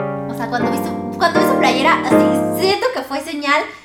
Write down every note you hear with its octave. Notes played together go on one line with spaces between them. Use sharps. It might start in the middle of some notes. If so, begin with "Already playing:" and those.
Already playing: C#3 G3 C#4 G4
G2 F3 A#3
D#3 G3 A#3 F4
G#2 F3 A#3 D#4